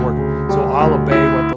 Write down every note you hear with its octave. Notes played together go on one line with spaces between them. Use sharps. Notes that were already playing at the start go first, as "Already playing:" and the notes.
Already playing: D2
C#3
G3
D2
E4